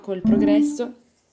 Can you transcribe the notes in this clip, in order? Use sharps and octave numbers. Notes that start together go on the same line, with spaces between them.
A3
C4
D4